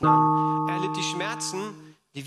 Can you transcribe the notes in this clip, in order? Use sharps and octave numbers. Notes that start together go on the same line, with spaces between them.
D#3 A5 C#6 D#6